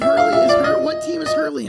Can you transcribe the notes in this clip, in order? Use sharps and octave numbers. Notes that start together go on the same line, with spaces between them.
E5
F5
E5
D5
D#5
D#5